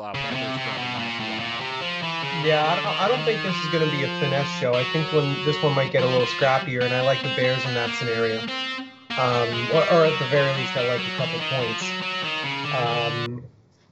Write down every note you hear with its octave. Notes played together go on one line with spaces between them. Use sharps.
C#3
B2
C3
C3
B2
A#2
A2
A#2
C3
F3
E3
C#3
D3
D3
D#3
D3
D#3
F3
F#3
F3
F3
G3
B3
C4
C4
C4
B3
A#3
C4
A#3
A3
G#3
G3
F#3
F3
F#3
G3
F#3
E3
D#3
F3
F#3
F#3
D#3
C#3
D3
D3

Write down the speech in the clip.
Uh, Panthers currently minus one and a half. Yeah, I don't. I don't think this is going to be a finesse show. I think when this one might get a little scrappier, and I like the Bears in that scenario. um, or, or at the very least, I like a couple points. Um,